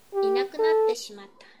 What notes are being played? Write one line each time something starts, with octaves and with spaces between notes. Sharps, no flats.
G4
A4